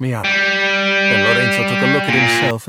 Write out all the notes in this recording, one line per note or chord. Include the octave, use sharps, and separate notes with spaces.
G3
A#2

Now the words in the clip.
me up. Then Lorenzo took a look at himself